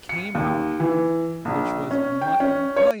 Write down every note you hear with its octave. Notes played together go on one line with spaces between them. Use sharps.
C#7
D#2
E3
A#1
C#4
G5
C#4
C#5